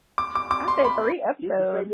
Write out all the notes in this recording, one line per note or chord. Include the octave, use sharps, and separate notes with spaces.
D6
D6
D6
C6
B5